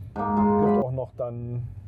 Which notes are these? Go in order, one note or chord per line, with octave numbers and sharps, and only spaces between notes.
G#2 A#3
G#3 F4
F#3 D#5 B5